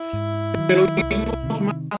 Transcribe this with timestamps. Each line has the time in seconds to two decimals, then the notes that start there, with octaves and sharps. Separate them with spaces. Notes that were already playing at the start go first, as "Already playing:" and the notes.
Already playing: E4
0.13 G#2
0.57 D#3 F#3
1.01 C2
1.43 C3 D#3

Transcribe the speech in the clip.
Pero irnos más